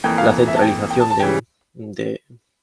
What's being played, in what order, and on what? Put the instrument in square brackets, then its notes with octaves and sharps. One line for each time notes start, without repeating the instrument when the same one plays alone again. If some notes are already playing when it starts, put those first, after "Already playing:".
[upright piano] F2 E3 A#3 G5
F5
E5
A5
G5
G5
A5
A5
C#3 E3 G3 G5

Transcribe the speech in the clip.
la centralización de, de